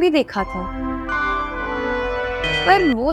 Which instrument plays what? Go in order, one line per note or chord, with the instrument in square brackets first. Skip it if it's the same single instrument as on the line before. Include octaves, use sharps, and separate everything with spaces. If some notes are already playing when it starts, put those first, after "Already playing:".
[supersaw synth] C4 E4 [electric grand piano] C6
[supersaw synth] G3 D4 E4 [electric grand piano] C6 F#6 [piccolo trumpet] D6
[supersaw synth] B3 C#4 A4 [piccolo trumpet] B4
[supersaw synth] D5 E5 F#5
[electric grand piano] D#3 [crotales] B6 D#7 G7